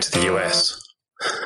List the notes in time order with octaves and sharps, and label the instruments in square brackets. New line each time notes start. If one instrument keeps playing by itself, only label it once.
[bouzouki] E3 F3 A3